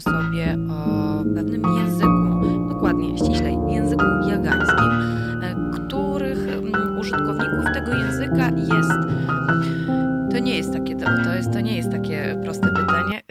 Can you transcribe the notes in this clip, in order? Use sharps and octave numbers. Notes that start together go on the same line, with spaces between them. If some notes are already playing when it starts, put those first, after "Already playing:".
A1 D#6 F6
A1
G#2
G#2
F3 C#6 D#6
A#1 C#6 D#6
A#1
A#1
D#2
D3
G3 D#6 F6
D#2
F#6
F6
E6 F#6
A#2 D#6 F6
A#2
A#1
G3
G3
G3 E6 F#6
D3 E6 F#6
F6 G6
D#2
F#6 G#6
C3 F6 G6
E3
E3 D#6 F6
E6 F#6
C3
D#6 F6
E3 E6 F#6
C4
G3
C4
A#2 F6 G6
A#2
G3
G3
F#2 F6
E6
D#6 F6